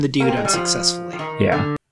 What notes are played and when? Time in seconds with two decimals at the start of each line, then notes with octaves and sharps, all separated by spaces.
0.20 A#3
0.29 C4
0.37 G#3
0.45 G3
0.53 F3
1.13 F3
1.19 D#3
1.52 D3